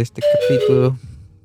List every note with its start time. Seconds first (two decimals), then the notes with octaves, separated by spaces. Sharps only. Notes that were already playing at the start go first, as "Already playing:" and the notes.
0.22 D5
0.40 B4
0.60 G#4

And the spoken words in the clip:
este capítulo,